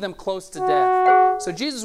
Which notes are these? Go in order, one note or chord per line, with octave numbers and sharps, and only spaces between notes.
F#4
G#4 C5 F#5